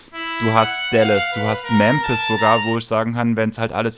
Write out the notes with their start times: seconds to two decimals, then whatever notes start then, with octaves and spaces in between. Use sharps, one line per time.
0.14 E4
0.57 F#5
1.01 F5
1.33 B4
1.65 A#4
2.03 A5
2.38 A#5